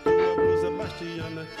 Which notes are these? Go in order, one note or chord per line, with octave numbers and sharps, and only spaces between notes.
A4
A4